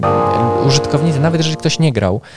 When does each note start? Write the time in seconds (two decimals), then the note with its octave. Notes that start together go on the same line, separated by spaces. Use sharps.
0.03 G2 F3 A#3 G#4 A#4 D5 G5 D#6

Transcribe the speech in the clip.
użytkownicy, nawet jeżeli ktoś nie grał,